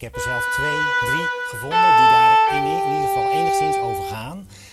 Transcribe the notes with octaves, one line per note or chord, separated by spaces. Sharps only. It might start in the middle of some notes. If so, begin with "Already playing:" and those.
B4
A4
G4